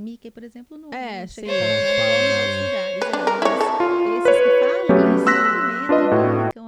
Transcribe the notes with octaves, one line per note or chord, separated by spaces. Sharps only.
C5 C#5
B4
D4
A#4
E4 C#5
A4
F4
B4 C#5
F#3 A3 B3 C#4 G4
C6 E6 F#6 A#6 B6
D4 F4 B4 D#5
A2 F#4